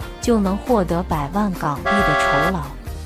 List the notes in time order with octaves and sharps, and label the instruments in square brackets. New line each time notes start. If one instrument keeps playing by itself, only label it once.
[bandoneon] G4 C#5 E5 F5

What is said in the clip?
就能获得百万港币的酬劳。